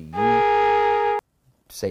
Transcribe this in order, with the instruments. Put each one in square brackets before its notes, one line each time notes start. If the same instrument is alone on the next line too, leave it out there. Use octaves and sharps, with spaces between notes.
[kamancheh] G#4 A#4